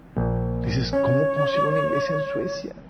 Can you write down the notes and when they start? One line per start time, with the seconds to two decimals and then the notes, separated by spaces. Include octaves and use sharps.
0.17 A#1
0.93 C#4 C#5